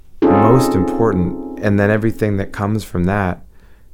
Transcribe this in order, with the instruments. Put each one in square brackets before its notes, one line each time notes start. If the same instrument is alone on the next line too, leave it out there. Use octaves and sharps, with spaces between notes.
[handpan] C4 C#4 D#4 F4 G#4 A4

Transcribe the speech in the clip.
most important and then everything that comes from that